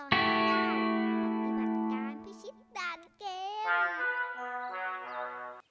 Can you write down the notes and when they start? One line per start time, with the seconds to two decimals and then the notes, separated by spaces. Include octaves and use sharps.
0.12 A3 E4 F#4 G4
3.66 F3
3.98 B4
4.36 B3
4.70 F#3
5.02 B2